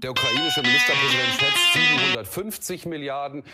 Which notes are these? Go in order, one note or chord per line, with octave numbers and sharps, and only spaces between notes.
C5
F#5
B3
C#3
C4
G#4
F4
B3
F#3